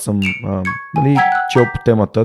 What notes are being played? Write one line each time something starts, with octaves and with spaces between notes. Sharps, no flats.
C#7 D7 E7 F7
C#6 G#6 C#7
G#5
F#5 G5 A#5 E6 G#6 B6
E6 F#6
A#5 D6 G6 B6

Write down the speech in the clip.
съм а, нали, чел по темата,